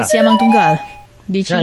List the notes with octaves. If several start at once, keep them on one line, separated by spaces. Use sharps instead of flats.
D#5
D5
B5
G5
G#5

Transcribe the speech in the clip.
ke Siamang Tunggal di China.